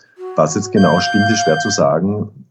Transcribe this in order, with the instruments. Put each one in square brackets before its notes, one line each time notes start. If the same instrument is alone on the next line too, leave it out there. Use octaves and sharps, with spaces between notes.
[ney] F#4
[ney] F5 [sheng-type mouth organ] G6